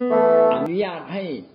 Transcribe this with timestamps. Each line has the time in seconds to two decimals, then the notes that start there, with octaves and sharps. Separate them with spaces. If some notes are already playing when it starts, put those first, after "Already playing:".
Already playing: B3
0.10 E3 A3